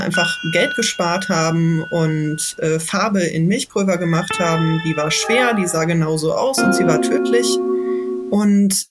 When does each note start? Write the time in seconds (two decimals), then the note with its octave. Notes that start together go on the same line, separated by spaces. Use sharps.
0.14 F#6 F7
3.95 A6
4.31 A4
5.15 G4 D#5 G#5
6.58 A#3 C4 F4 F#4